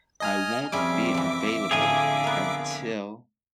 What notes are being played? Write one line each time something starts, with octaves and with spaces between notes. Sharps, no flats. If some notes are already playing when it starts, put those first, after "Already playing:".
D#5 G#5 F6
F2 G3 C4 C#4 G#4 E5 D6
E3 F3
F2 A2 D3 F3 G#4 F5 G#5
B3 A#4